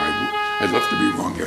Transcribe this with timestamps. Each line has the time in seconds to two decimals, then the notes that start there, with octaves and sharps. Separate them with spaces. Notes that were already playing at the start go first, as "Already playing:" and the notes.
Already playing: G#4
0.32 G#4
0.73 G#4